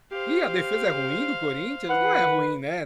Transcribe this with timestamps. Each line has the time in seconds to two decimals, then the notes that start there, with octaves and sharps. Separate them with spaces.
0.11 G4 C5 F5
1.90 E3 B4 F#5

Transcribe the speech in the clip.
E a defesa é ruim do Corinthians? Não é ruim, né?